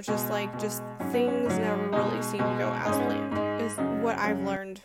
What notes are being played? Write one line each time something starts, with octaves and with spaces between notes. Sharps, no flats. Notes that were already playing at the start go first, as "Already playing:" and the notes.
B2 G#3
B2 G#3
G#2 F#3 C#4
B3
C#4
G#2 F#3
B2 G#3 D#4
B2 G#3
G#2 G#3 C#4 D#4
B3
C#4
G#2 G#3
F#2 C#3 F#3 D#4
F#2 C#3 F#3